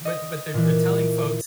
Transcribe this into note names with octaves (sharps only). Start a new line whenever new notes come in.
D#5
A#2 E3